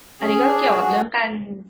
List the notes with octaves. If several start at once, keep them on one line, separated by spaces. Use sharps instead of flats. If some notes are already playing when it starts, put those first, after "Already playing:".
C#4 G#4
D4
F#4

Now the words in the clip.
อันนี้ก็เกี่ยวกับเรื่องการ